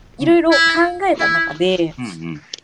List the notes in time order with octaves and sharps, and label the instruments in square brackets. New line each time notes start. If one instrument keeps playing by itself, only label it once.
[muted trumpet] E4
E4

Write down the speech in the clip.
いろいろ考えた中で、うんうん。